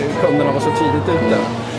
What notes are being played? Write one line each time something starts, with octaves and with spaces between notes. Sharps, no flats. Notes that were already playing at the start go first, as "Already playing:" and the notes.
B4
A#4
B4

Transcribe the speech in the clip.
kunderna var så tidigt ute.